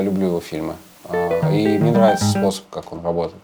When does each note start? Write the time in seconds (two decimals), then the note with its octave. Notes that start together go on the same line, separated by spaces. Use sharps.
1.14 A4
1.31 B4
1.42 D#3
1.65 G4
1.81 D#3
1.95 G3
2.08 G5
2.21 G#2
2.35 G3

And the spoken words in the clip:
люблю его фильмы. А, И мне нравится способ, как он работает.